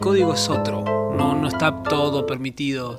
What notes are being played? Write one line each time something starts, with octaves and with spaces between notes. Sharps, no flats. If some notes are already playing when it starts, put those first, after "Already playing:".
Already playing: G#2
B4 F5 B5
G#2 D5 A5 E6
A4 C5 E5 A5 C6
G#2
F2 F5 A5 D6
E5 B5 F6
G#4 D5 A5 D6 F6
A4